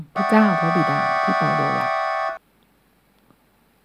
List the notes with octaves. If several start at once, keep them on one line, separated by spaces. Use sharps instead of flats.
D5 E5 F#5 G5 C#6 D#6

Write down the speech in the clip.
พระเจ้าพระบิดาที่เปาโลรัก